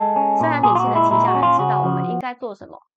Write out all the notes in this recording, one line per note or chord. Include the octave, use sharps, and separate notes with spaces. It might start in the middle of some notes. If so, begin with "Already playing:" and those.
Already playing: G#3 A4
C#4
A#2
A#2 G#4
F4
F#4
G#3
E4
A#2 E4
F#4
C#4
F4
C#3 F#4
F3